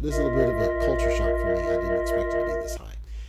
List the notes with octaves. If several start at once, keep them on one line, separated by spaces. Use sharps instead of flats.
F4 A#4 D#5 E5